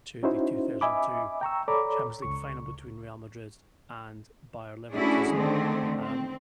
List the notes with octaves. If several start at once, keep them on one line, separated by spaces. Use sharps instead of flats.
C#4 D#4 E4 F#4 C5
D#5 E5 G#5 B5 D6
G5 A#5 C#6 E6
A4 C#5 D5 A#5 B5 D6
C#2 C#6
A3 C#4 D4 E4 F#4 G#4
D3 D#3 A3 C4 D4
C4